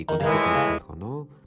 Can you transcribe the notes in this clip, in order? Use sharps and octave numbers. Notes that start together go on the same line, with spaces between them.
D#3
C#3
A2 D#3 E3 G#3
C#3